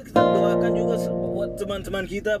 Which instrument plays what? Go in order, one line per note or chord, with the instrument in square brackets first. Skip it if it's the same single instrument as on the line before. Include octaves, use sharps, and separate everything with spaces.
[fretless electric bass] A#2 [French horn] F3 [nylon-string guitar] F4 [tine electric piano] C5 D5 D#5